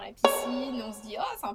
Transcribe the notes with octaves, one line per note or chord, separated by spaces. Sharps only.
C#5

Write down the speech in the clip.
la piscine. On se dit, oh, c'est un